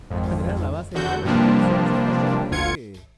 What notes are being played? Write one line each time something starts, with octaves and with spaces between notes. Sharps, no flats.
G#1 F2
E2 D3 F#4 G6
G2 C3 F3 G3 A#3 D4
G1 D2 D3 F4 G#6 C#7